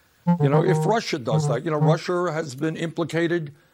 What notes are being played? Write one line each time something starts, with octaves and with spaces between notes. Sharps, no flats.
F3
D3
D#3
D#3
D#3
D3
D#3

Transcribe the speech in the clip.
you know, if Russia does that, you know, Russia has been implicated